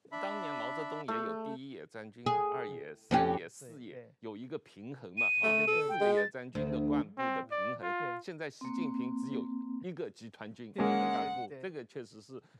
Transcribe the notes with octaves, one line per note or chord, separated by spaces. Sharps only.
D4 E5 B5
A3
G#4
F2 C#4 G4
D#7
A3
A4
G5
G#3
A6
D2
C4
D5
F4
A#3 C4
G#3 A#3 C#4 F#5